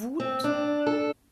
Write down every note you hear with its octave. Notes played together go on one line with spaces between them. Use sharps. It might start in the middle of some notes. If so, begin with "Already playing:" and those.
C4
D4
A4